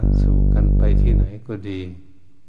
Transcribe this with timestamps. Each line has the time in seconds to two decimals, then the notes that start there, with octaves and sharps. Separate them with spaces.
0.03 G1